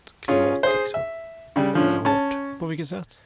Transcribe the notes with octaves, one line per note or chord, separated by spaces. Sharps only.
C#4 F4 G#4 C#5
G#4 C5
E5
C#3 G3
D3 F3 C#4
C#4 A5